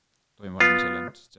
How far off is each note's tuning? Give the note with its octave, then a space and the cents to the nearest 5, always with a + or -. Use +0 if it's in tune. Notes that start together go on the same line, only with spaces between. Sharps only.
B3 +0 F4 +0